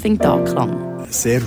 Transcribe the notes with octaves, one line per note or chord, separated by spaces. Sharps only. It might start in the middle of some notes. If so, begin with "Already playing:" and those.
C3 F3 A#3 D5 E5